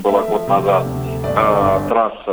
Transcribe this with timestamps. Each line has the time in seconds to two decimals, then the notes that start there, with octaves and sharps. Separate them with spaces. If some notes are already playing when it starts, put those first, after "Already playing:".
0.09 A3 E5
0.28 F3
0.47 C3
0.67 C3
0.86 D2
1.05 A3
1.24 G1 D5
1.44 D3
1.62 G1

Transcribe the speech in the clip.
была год назад. Э, трасса